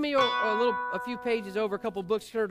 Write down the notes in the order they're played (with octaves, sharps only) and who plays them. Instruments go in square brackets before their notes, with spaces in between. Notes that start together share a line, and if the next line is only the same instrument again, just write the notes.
[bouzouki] B3 B4 [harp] C#6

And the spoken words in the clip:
me a, a little, a few pages over, a couple books, turn